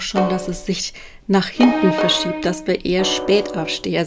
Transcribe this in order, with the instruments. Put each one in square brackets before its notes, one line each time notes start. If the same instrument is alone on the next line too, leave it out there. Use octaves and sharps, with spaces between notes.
[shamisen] D4 F#4 C5
[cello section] D#4 [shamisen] D#5 G#5
[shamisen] B4 C#5
[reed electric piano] D4 D#4 F#4 B4 C#5 D5